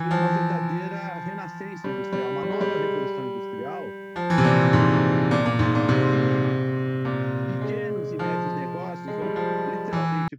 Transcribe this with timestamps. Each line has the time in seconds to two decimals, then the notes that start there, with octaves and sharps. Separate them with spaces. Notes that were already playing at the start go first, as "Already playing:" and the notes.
Already playing: E3
0.11 F3
1.84 G3
2.12 G3
2.43 G3
2.51 G#3
2.61 G3
4.16 F3
4.30 E3
4.38 C3
4.44 A#2
4.73 G#2
5.31 A#2
5.46 A#2
5.59 G#2
5.75 A#2
5.89 C3
7.05 A#2
7.61 G#3
8.19 F3
9.08 G#3
9.22 G3
9.36 F3
9.93 E3